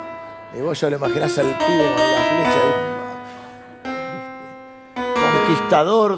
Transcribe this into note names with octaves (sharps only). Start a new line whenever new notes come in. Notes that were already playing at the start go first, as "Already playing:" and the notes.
Already playing: E4
F4
F4
E4
D#4
D4
D#4
E4
B3
C4
B3
A#3
G#3